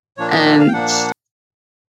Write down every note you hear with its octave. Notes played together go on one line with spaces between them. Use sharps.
A#2 F3 A#3 D4 C#5
D#5
E5
F5
G5
A#2 F3 A#3 D4 F#5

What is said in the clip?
and